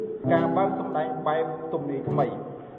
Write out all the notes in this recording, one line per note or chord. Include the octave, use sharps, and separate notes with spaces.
C3 E3 G3
D3 F#3 A3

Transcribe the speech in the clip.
ការបើកសម្ដែងបែបទំនាយថ្មី